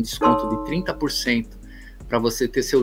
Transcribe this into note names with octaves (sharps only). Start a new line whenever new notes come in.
D#4 A4 C#5 A5 C6 E6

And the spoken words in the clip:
desconto de 30% para você ter seu